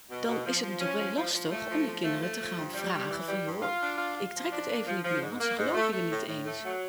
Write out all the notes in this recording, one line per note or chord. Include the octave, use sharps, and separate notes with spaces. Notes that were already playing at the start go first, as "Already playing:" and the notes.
B2
B2
F3
F3
C#4
F3
F3
F3
A3
F3
F3
A3
A3
F3
G2
G3
G3
E3
G3
G2
F4
D4
F4
F4
F3
D4
A#3
F3
F3
G#2
A#3
G#2
A3
A3
A2
A2
A3
F#3